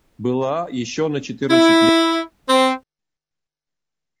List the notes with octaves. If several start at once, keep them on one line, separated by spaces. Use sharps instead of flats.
E4
C4